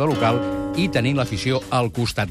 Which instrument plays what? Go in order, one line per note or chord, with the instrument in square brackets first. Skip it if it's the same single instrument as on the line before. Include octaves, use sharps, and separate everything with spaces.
[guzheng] G2 C#4